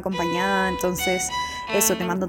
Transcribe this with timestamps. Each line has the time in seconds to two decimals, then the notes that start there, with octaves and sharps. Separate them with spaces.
0.13 B4
0.99 F#5
1.30 B5
1.67 A3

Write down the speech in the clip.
acompañada. Entonces, eso, te mando